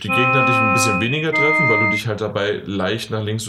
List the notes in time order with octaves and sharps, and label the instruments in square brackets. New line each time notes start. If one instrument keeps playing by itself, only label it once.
[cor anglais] C4 [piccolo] D#7
[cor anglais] D#4 [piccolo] C7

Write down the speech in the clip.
die Gegner dich ein bisschen weniger treffen, weil du dich halt dabei leicht nach links